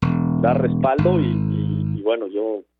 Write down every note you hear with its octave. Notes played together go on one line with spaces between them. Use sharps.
E1
G#1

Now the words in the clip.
da respaldo y, y, bueno, yo,